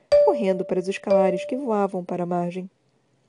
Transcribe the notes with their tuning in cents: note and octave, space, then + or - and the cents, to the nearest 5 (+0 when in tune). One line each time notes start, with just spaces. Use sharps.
D5 -15
D5 +0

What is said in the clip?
correndo para os escalares que voavam para a margem.